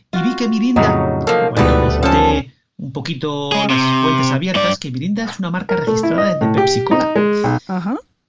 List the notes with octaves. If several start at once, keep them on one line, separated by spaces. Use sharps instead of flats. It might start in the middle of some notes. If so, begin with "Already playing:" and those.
F4 F#4
F2 A2 C#3 F#3 D#4
F3 A#3 A4
D2 G#2 B2 E3 G3 A3 B3 B4
F3 C#4 A4 A5
G#3 G#4
C3
G2 D5
A#4
A3
E4
D#5
A2
G4
D#4
G#3
B1